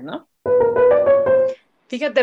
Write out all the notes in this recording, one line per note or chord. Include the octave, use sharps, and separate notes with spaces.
B4
A#4
B4
D5
C#5
C5